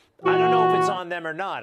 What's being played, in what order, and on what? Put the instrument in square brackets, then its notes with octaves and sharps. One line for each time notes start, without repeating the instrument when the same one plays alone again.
[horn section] A#2 E3 F#4